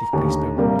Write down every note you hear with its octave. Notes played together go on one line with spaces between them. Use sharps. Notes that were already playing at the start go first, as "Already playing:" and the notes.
Already playing: A#5
D#2 D3 A3
C3 G3 A#3